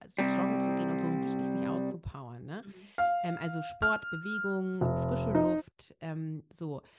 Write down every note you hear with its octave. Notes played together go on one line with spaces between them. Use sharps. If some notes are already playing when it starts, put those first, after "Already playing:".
C3 G3
F5
F6
F1
D#4